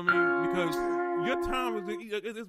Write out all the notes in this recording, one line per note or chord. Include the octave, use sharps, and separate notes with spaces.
C#4 F4 F6